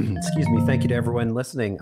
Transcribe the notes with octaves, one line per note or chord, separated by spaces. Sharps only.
F3
D#3
G2
A#3
C3